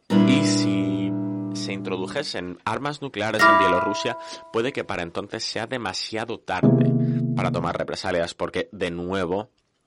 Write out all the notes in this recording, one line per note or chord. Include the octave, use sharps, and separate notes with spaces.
A#2 G3 D4 E4 B4
E4 F5 D6 F6 A#6
C3 D#3 G#3 A#3 B3 E4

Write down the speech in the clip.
Y si se introdujesen armas nucleares en Bielorrusia, puede que para entonces sea demasiado tarde para tomar represalias, porque de nuevo